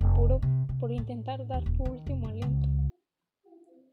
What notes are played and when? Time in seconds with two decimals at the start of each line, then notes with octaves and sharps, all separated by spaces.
0.01 F1
0.42 C3
0.69 C3
0.98 A2
1.54 D#2
1.66 D#1
1.85 D#3
2.07 F1
2.24 G2
2.42 C#2